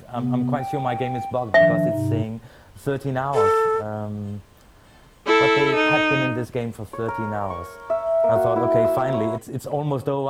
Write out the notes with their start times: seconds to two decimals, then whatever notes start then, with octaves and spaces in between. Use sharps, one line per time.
0.14 C3 B3
0.57 G5
1.54 D#3 F3 D4 E5
1.90 G#2 C3 D#4
3.34 A4
5.26 E4 A4
5.74 D#4
6.93 C#5
7.08 A#4
7.50 C#6
7.90 E5
8.23 A#3
8.35 F#4
8.56 E4
8.85 E6
9.14 C#5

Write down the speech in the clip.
I'm, I'm quite sure my game is bugged because it's saying 13 hours. But they had been in this game for 13 hours. I thought, okay, finally, it's, it's almost over.